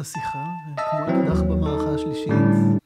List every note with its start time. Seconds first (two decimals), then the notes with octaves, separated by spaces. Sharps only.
0.15 A5
0.78 D#5 E5 A5 E6
1.07 E3 F#3 C4
1.27 D#2 F#3
1.66 D#4 A4
2.29 A2 D3 G3 C#4 D4